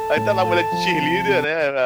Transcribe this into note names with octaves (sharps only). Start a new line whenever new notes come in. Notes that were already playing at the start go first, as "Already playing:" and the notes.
Already playing: A4 A5
A2
A4
F3
C3
C3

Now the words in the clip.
Aí tá lá a mulher de cheerleader, né?